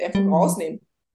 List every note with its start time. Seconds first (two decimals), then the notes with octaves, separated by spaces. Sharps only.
0.15 G3
0.34 F3